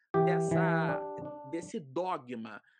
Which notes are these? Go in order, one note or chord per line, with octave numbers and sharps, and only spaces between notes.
E3 G4
E3
D4
D4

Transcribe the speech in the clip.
dessa, desse dogma,